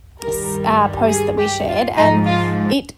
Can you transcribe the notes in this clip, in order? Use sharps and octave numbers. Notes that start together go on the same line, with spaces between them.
G2 D#3 G3 A#4
G#4
G4
F4
G#2 F3 D#4
F4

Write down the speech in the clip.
uh, post that we shared, and it